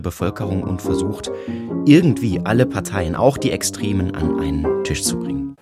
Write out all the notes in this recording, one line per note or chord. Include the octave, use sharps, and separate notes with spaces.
G#2
F3 G#3 C4 F4
G#2
G3 C#4 F4 A#4
G#3
C4 G4 A#4 C#5
A#2
F3 G#3 C#4
G3
C#4 F4
F2
D#3 G#3 C#4
F3
C4 G4 C5
D#3
G#3 D#4 G4 C5
G2
G3 A#3
G2
G3 A#3 C#4 G4
C#3
G3 C4 G4 C5
G2
F3 A#3
C#3